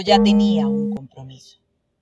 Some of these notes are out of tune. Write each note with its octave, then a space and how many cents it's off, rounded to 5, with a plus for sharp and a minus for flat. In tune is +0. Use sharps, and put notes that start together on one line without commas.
G#3 +0 A#4 +0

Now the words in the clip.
ya tenía un compromiso.